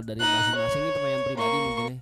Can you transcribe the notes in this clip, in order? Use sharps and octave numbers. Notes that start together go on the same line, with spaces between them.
D#4 F#6
C#5
A#3 C#6